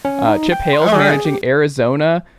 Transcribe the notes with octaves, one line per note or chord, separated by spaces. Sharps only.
C#4
D#4
G5
C6
G#4
G4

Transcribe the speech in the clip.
Uh, Chip Hale's right. managing Arizona.